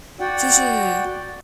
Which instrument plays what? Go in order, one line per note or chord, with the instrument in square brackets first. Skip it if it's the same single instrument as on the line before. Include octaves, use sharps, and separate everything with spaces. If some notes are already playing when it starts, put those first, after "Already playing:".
[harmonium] F#4 D5 F#5 G5